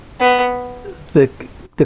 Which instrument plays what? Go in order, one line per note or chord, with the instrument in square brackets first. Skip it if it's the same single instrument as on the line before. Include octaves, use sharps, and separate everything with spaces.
[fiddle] B3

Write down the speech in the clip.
the the